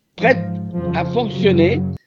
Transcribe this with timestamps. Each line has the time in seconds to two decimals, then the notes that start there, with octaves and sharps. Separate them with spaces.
0.18 G#2 F3
0.73 F2 C#3 F3
1.28 F#2 C#3 F#3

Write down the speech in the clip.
prête à fonctionner.